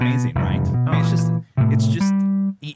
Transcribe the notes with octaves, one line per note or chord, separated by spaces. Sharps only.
B2
F1 E2 G2
B2
A#2 E3
A2 C3
G3